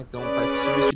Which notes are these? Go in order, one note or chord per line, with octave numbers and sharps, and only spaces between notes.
C#4 G#4 B4 D5